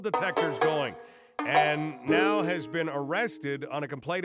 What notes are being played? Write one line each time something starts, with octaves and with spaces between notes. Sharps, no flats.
B3 A#5
G3 A4 E5
A#3 B3 G#4
D4
G3 F5 F#5
D#4 G#4 A4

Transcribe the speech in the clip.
detectors going. And now has been arrested on a complaint